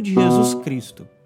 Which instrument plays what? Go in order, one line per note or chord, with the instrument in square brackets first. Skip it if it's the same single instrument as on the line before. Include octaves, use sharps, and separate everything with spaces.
[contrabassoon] B2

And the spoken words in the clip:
de Jesus Cristo.